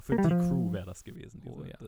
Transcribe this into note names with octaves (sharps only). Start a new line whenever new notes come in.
A#3
G3
E3
F3